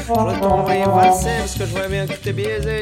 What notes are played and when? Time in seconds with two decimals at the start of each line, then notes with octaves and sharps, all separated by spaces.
0.09 A#3
0.15 A3
0.41 G3
0.47 F#3
0.56 G3
0.66 F#3
0.79 G3
0.91 F#3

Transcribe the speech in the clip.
Je voudrais t'envoyer valser parce que je vois bien que est biaisé.